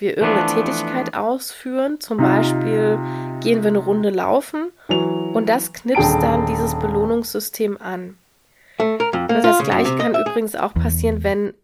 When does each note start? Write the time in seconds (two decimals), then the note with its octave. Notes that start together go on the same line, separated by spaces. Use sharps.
0.21 E3 F3 A3 B3 D4
2.19 C3 D#4 F4
4.89 E3 F#3 F7
5.95 D#1 D3 G#4 G5 A5 D7
8.80 A3
9.00 A#4
9.13 F2
9.29 A#3
9.44 F4
9.60 C#3
9.72 F#2
9.85 C3
10.00 D#5
10.14 E5
10.26 G#4
10.76 E2